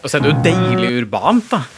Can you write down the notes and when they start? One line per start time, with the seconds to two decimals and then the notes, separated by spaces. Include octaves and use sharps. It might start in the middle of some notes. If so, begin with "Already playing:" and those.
0.20 C#2 A#2
0.32 B2
0.42 A#2
0.50 F#3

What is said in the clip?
Og så er det jo deilig urbant, da.